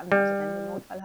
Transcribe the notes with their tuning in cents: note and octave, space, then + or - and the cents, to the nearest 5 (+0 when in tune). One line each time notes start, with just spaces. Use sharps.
G3 +20